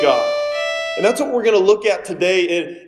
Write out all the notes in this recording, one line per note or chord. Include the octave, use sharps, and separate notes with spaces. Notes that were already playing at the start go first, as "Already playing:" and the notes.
Already playing: D5
E5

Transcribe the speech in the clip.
God. And that's what we're going to look at today.